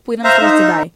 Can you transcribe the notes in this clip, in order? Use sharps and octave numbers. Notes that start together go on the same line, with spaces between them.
C5 E5 F5 A#5
D#4